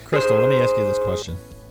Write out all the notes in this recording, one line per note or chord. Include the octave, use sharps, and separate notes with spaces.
G#4 C5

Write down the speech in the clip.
Christel, let me ask you this question.